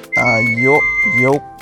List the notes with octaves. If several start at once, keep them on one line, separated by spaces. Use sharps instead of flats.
C7
C#7
C7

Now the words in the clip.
uh, Yo, Yo,